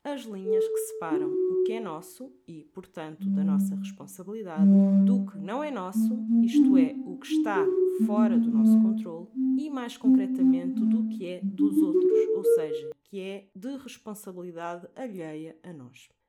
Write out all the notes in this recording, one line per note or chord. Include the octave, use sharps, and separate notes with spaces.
A4
D#4
F#4
G3
G3
A3
A#3
D4
C4
D#4
G4
F#4
A3
A#3
A#3
A3
C4
C4
C4
A3
G3
D4
D#4
F#4
A4
A#4